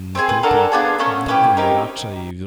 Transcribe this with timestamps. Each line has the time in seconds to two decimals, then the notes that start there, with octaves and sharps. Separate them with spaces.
0.15 C4 D#4 G#4 C5
0.29 B4
0.43 D4 F#4 A4 A#4
0.72 B3 D4 F4 G#4
0.99 A3 C#4 F#4 A#4
1.28 C#4 E4 G4 B4
1.57 C4 D#4 G4 A#4